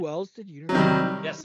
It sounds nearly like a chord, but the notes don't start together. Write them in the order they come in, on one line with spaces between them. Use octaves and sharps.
F#3 C3 D#3 G3